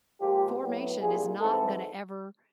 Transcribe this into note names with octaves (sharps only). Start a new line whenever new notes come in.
A#2 F3 G#3 G4
A2 F#3 B3
C2 A#2 G3 G#4
G#2 E3 G#3 C4 A4